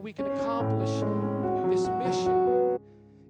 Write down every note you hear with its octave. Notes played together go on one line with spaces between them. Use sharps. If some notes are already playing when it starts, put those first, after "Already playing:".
C#4
C#4
A2
C#4
G#3
C#4
F#4
F#3
F#4
F#3
F#4
B3